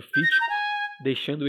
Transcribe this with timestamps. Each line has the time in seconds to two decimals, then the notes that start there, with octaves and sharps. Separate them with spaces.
0.14 G6
0.23 A#6
0.31 G6
0.40 A#5
0.49 G#5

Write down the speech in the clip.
fítico deixando